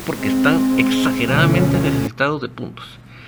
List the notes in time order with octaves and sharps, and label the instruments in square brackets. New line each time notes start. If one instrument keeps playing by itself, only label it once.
[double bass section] G#3 C4
D2 B2 D3 F3 A3 C#4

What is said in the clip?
Porque están exageradamente necesitados de puntos.